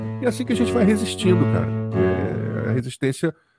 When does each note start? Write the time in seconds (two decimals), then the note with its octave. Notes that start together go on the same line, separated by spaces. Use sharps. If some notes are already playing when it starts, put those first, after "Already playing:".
Already playing: A2
0.49 F#2
1.20 A2
1.93 F#2
2.28 A2